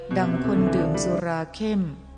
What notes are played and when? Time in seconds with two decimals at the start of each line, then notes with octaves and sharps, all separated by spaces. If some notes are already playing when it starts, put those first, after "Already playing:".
Already playing: B4
0.11 B2 G4
0.22 C3
0.27 C4
0.33 C3
0.44 C3 A4
0.55 D3
0.61 E5
0.67 E3
0.78 F3 D5
0.94 G3 D4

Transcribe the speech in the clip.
ดังคนดื่มสุราเข้ม